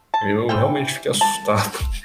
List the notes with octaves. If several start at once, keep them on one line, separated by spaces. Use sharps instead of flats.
A5
E3 G3 C4 G5
A5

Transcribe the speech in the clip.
Eu realmente fiquei assustado